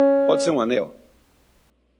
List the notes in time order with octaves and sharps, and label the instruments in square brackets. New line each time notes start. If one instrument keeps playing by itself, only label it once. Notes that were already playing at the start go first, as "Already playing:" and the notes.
Already playing: [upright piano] C#4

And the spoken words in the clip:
pode ser um anel.